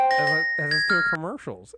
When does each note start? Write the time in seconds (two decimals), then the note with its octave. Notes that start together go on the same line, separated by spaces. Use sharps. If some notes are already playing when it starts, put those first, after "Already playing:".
Already playing: C5 G5
0.11 A#6
0.27 A#6
0.71 G#6
0.90 F6